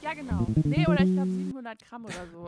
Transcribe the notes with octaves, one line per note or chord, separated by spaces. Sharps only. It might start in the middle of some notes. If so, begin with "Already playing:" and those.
F2
A#2
A2
D#3
D3
D#3
F3
F#3